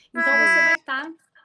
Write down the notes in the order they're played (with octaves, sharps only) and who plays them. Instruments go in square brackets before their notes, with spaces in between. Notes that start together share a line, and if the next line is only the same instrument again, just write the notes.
[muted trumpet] E4